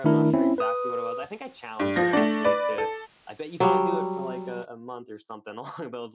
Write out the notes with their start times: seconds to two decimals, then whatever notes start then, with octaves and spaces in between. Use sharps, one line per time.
0.04 D#3 A3 D4 E4 A#4
0.33 C4 C#4 E4
0.58 B4 D#6
1.80 G2
1.96 F3 A#6
2.13 A3 D4
2.45 B4 D5
2.78 A4
3.60 F#3 G3